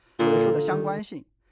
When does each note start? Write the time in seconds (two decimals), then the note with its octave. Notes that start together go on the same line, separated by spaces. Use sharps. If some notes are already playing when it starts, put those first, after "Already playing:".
0.19 A#2 D3
0.68 D#3